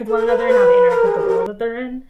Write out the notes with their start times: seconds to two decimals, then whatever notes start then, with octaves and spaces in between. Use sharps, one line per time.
0.07 A4
0.17 A#4
0.27 B4
0.38 C5
0.48 B4
0.90 A#4
1.05 G#4
1.19 G4
1.28 A#4